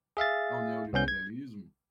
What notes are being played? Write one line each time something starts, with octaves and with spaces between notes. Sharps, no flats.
G#4 E5 F5 A6
C2 B3 C#4 G6
G#6